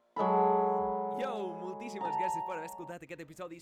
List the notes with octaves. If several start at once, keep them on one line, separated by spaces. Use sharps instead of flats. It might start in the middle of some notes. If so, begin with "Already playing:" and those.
F#3 G#3 A4 B5
A5 A#5